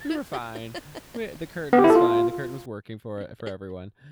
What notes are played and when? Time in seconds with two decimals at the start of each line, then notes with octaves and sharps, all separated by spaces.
1.73 B3
1.79 G4
1.84 E4
1.90 A4
1.95 F4